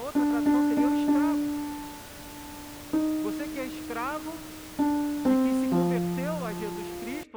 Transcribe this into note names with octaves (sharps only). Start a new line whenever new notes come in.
D4
D4
D4
D4
D#4
D4
C4
F3